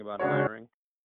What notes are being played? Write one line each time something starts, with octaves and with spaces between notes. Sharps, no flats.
C#3 G#3 D4 F#4 C#5